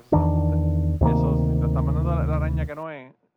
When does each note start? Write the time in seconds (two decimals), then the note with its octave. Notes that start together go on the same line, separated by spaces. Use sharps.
0.12 E2 D#3 D4
1.01 D2 C3 D#3 A#3